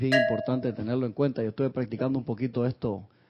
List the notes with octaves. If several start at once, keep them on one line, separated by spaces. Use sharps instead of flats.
D#5 E5 G#6 A#6 F7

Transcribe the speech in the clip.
bien importante tenerlo en cuenta. Yo estuve practicando un poquito esto